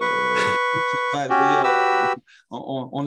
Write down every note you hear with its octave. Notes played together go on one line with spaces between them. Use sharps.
B4 C#6
C#4 F#4 G4
F#4 G4 B4 E6